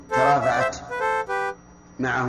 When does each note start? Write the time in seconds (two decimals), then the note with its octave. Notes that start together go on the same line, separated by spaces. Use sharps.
0.11 A4 C5
0.41 E5
0.50 D5
0.58 C5 E5
0.90 B4
1.00 A4 C5
1.29 G4 B4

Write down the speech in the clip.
ترافعت معه